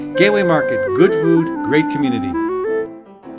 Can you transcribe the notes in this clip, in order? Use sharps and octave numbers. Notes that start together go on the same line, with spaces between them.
C5
C5
F#4
G4
A4
G4
D4
E4
D4
C4
E4
F#4
A4